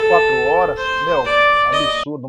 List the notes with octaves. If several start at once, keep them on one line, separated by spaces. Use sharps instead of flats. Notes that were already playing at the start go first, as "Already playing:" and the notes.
Already playing: A4
C5
D5
D#5